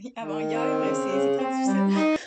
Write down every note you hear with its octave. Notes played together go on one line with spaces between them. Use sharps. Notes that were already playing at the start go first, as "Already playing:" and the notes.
D#3
C4
C#3
C#3
C4
G3
D#4